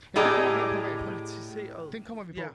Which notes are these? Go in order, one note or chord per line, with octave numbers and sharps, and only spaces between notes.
A2 G4 G#4 D5 D#5 A#5